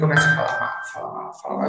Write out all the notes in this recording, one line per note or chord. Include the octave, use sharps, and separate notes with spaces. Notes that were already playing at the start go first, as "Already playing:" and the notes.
G6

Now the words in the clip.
Começa a falar mal, falar mal, falar mal.